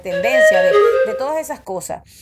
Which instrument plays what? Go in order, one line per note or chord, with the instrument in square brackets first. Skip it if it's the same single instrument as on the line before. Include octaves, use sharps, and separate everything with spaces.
[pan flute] C#5
C#5
D#5
C#5
G#4
A#4
C5